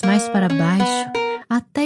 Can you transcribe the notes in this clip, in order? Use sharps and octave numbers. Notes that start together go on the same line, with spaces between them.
A#3
C#4
B3
A#4